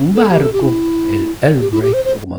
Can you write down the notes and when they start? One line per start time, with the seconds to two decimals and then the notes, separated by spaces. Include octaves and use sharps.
0.15 A4
0.31 G4
0.42 A4
0.53 G4
0.63 E4
1.60 G4
1.72 E4
1.82 G4
1.93 C5
2.05 C5